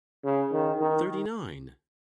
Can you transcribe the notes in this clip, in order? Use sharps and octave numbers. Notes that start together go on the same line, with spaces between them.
C#3
D#3
D#3